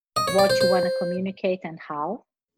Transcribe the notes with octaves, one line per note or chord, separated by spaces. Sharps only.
D#5
C#5
D5
C5
C5